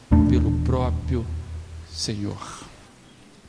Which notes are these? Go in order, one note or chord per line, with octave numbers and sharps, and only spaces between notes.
D#1 E2 A3 D4